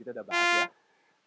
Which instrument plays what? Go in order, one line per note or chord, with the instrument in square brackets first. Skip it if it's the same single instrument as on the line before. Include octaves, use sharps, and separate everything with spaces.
[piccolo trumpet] F4